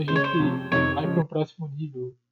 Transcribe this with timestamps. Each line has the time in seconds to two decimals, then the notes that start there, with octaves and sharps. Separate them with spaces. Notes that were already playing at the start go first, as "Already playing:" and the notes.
0.07 C#3 G#3 C#4 C5
0.16 C#5
0.24 C5
0.39 C3 F3 C4
0.72 F2 C3 D#3 C#5
1.03 C#3 F3 G#3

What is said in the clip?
a gente vai para um próximo nível